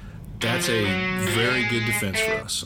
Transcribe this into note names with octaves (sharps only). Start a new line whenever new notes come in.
F3
F3
F#3
F3
F#3
G3
G#3
A3